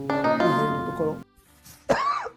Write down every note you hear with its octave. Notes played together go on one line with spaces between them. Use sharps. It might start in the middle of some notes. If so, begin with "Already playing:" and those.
Already playing: C#3
C#4 D4
A#2 D#4
F#3 F4
A3
F1
F1